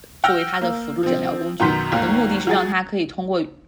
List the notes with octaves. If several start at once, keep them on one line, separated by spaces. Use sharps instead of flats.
F#5 G5 E6 F6 G6 A#6
A#3
F3 C4
F#2 B2 D#3 C6 G6 B6
G#1 D#2 A#3 A#5
F#3 G#4 A6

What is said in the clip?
作为他的辅助诊疗工具，的目的是让他可以通过